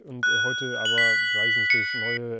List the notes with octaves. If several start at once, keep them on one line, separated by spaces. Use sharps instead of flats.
F#6
F#7
B6
C#7